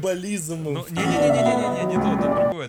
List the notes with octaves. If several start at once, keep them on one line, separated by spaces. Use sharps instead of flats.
A1
D4
E5
B3
D#5
F#3
C#2
A#2
D5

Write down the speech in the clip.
Каннибализм Ну, в не-не-не-не-не-не, не то, там другое.